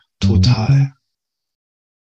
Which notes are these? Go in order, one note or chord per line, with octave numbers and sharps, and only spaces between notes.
G2
F#2
B2
A2
C#3